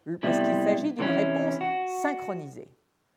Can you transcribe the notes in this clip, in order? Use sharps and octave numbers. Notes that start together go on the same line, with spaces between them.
A2 C3 G3 B3 E4
C3 E3 C4 C#4 E4
F#4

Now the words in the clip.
parce qu'il s'agit d'une réponse synchronisée.